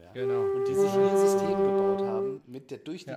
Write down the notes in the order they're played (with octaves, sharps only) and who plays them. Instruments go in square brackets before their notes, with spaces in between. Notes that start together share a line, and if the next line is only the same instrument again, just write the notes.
[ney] G4
[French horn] G3